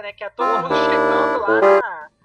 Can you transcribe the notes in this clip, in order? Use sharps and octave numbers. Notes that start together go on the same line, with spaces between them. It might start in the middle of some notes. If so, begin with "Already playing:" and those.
C4 F4
D#2 D4 E4
A2
G3 F4 G#4